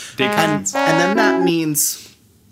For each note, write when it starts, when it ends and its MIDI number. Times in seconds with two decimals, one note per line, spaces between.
0.21 0.55 56
0.75 1.14 61
0.75 1.01 74
0.75 1.01 78
0.75 1.01 82
1.15 1.49 61
1.15 1.38 64
1.15 1.49 66
1.15 1.49 80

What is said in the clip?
They cousins. And and then that means